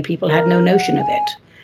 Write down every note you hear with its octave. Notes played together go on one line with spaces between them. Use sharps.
A#4
F#5
G#5